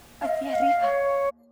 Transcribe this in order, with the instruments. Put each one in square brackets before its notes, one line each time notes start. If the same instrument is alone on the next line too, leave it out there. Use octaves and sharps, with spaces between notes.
[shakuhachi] F5
D#5
F#5
F5
C#5